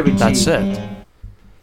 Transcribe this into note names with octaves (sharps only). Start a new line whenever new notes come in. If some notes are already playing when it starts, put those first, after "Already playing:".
G2
G2
G#2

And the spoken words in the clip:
That's cheap. it